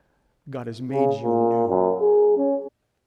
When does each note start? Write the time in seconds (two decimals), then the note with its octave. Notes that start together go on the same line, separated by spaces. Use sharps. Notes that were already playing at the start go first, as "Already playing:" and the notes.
0.92 C#3
1.23 A#2
1.69 F#2
2.01 G#4
2.37 C#4